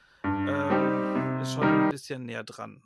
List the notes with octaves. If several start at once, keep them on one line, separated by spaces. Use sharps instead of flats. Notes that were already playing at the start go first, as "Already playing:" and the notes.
G2
G3 C4 D#4 G4
C3
D#3 G3 D#4 A#4